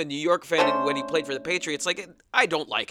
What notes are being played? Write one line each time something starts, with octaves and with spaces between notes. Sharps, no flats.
A3 C#4 D4 C5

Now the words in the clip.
a New York fan, and when he played for the Patriots, like I don't like